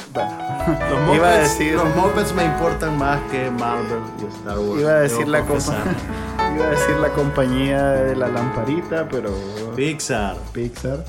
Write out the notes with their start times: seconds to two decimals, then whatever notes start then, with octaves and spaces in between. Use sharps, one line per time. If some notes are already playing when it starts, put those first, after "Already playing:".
0.15 F#5
0.19 E3 G#5
0.40 F#5
0.50 C#3
0.60 E5
0.80 E2 D5
0.96 B4
1.12 E2 G#4
1.28 A4
1.43 E3 A4
1.74 A2
1.85 C#5
2.05 A1 G#4
2.36 G#3 F#4
2.67 G#3 G#4
2.87 A4
2.98 A2
3.09 G#4
3.29 B1 F#4
3.61 B3
3.71 G#4
3.91 E3 A4
4.22 A2
4.54 A1
4.84 A3
5.15 D3
5.47 F#2
5.78 G#1
6.09 A3
6.39 F#3 A4
6.60 B4
6.70 C#3
6.76 B4
6.80 C#5
7.02 D2
7.32 C#4
7.64 G#3
7.94 G#2
8.26 A1 G#4
8.40 A4